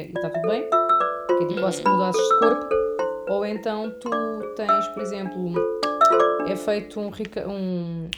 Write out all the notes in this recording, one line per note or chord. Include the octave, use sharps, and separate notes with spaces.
F4 D5
E5
A4 C5
F4 E5 E6
E6
B4 D5 D6
F4 C5 C6
B4
D4 B4 B5
A4 C5
E6
D4 D5 D6
A4 C5
E4 C5 C6
B4
E4
B4
C6
D4 D5 D6
G#4 C5
D4 E5 E6
G#4 C5
D4
F4 A4 C5
D4 D5 D6
E5 E6
F4 A4 C5 C6
D5 D6
D4